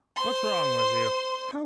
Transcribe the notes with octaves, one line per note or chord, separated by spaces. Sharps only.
C5 C6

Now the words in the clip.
What's wrong with you? How